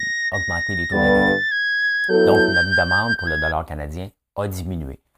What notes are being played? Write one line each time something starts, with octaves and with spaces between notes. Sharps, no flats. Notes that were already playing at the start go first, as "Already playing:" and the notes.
Already playing: A#6
A#6
G2 D3 G3 B3 A6
G#6
F#3 B3 E4 A4 G6
G6
G#6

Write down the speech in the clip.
augmenté les taux d'intérêt. Donc, notre demande pour le dollar canadien a diminué.